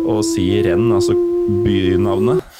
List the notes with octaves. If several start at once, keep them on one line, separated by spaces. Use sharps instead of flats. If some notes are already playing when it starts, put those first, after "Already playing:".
Already playing: E4
F4
F4
F#4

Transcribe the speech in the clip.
å si Renn, altså bynavnet,